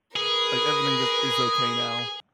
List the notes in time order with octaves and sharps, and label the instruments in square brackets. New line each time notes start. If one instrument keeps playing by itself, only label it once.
[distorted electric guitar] G#4 [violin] A#4 B4